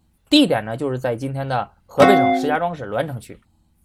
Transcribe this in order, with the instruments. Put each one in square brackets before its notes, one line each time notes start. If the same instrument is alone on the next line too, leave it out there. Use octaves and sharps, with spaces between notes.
[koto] C4 F#4 [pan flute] F5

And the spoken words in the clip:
地点呢就是在今天的河北省石家庄市栾城区。